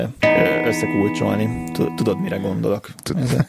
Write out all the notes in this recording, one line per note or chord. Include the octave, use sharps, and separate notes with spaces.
E2 B3 D#4